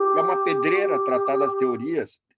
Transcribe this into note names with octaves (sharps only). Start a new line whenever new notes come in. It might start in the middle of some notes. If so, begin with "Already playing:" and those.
Already playing: G4
G4
F#4
G4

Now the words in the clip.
É uma pedreira tratar das teorias,